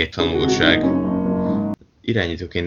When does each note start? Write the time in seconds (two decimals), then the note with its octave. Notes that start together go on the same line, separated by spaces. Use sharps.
0.20 C#3 G#4
0.35 F#4
0.41 G#1
0.48 F#4
0.62 F#1 D#4
0.83 F#2 C#4
1.04 F#1
1.25 F#1
1.45 G#2